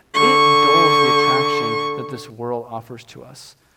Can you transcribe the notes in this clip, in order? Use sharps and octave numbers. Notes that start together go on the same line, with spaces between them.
D3 C#6